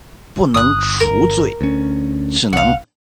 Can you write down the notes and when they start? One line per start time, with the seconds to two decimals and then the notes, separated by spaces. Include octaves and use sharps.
0.54 G1 D#6 F#6
1.00 A#4
1.61 D2 C#4
2.53 C2 F5 F#5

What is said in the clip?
不能除罪，只能